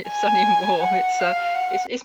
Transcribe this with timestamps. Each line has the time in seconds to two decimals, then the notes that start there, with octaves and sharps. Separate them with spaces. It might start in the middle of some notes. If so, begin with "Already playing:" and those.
0.10 G#5
0.83 F#5
1.20 F5
1.55 F#5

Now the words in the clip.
It's sunny and warm. It's uh, it's it's